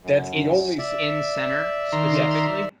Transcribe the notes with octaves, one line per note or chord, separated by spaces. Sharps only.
F#2
D5 E5
D#3 A#5 C6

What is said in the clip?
That's the in, only in center specifically.